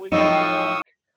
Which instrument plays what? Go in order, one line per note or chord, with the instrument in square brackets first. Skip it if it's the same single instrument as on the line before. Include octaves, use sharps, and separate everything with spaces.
[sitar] A2 F3 F#3 [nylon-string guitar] D#4 [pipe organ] C#6 D#6 E6